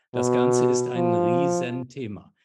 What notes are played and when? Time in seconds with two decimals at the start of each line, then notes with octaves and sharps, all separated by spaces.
0.15 B2
0.96 F3